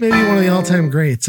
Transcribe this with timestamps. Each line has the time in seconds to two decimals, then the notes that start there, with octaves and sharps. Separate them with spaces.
0.11 F3 G3 C4 E4 E6 A6 D7